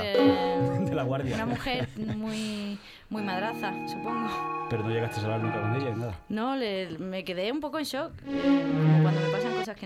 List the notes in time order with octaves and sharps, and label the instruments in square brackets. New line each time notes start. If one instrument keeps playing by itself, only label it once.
[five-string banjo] C#4 B4
[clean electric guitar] A#2 [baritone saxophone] D#3 [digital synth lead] G#5
[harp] D#4 F4 [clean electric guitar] F#4
[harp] G4 D#5 F#6
[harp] A2 E3 [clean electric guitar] F4 D5
[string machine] C#4
D#3
B4
F#4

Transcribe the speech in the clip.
eh, De la guardia. Una mujer muy, muy madraza, supongo. Pero no llegaste a hablar nunca con ella y nada. No, le- me quedé un poco en shock, eh, como cuando me pasan cosas que